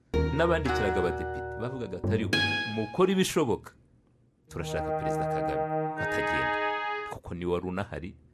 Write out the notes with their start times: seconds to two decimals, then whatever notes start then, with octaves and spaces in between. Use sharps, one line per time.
0.14 D#2 A#4
0.65 A#2 F#4
2.04 G2
2.33 G#5
4.50 D#3
5.97 D#4 G#4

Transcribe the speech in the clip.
N'abandikiraga abadepite bavugaga ati ariko mukore ibishoboka. Turashaka perezida kagame ko atagenda. Kuko ni wari unahari